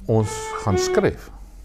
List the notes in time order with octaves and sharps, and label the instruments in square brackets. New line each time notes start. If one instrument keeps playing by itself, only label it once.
[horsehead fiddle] A4
F#4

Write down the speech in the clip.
ons gaan skryf.